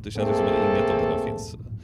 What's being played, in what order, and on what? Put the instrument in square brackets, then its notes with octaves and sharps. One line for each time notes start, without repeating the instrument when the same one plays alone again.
[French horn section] A3 A#3 C4 G#4 A4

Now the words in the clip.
Det känns ju som att inget av det där finns